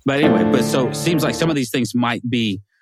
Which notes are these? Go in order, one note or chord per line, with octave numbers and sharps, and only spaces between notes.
D2 A2 D3 F3 A3 D4
D#2 D#3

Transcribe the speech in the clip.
But anyway, but so it seems like some of these things might be